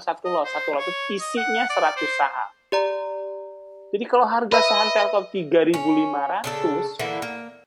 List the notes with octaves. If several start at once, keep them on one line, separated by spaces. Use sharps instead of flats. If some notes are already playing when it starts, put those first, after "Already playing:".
D#5
C5
C#5
D#5
F#5
D5
C5
G4 D5 A#5
B4 D#5 E5
C#4
C#3 D4 A4
D3 E3 A#3 E4
A#3